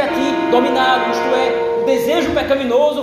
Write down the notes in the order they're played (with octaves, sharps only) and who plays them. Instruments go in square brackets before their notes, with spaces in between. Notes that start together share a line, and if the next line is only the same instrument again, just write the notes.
[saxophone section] F#3 G#3 F4 [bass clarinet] E4
[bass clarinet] A#4